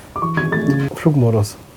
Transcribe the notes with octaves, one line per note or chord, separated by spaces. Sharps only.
D6
E3 C#6
G#1 G#6
A3 A6
C#3